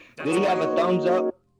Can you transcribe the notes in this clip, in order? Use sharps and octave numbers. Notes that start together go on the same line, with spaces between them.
F#3 G#4 C#5
F#4 A#4
A#3 D#4
G#4 C#5
F#3 G#4 C#5
A#3 D#4
F#3
C#4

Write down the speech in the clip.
That- Did he have a thumbs up?